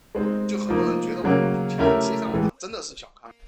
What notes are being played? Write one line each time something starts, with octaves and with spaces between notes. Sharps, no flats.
G#3 C4 D#4
F3 A#3 D#4
C#3 F#3 A#3 C#4
A3 C#4 E4 G4 A#4
A2 E3 G#3